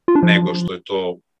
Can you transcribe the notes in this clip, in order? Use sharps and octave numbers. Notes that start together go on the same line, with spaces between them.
F4
D4
F3